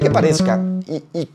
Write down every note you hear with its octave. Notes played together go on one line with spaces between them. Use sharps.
D3
A2
F3
D#3
F#3